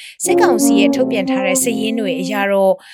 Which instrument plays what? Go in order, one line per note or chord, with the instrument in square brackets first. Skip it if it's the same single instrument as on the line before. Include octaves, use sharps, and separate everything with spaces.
[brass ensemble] F2 C3 F3 C#4 F4
A#3 C#4
C3 F#3 A3 C4
C4
C3 F3 A#3 C4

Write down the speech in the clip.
စစ်ကောင်စီရဲ့ထုတ်ပြန်ထားတဲ့စစ်ရင်းတွေအရတော့